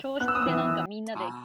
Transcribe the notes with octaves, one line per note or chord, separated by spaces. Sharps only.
B3 F#6
E6
D#6
E3 E6